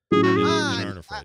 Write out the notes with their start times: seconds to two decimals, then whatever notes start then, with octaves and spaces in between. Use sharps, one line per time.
0.11 A2 F#3 C#4 G#4
0.23 F#4
0.36 G#4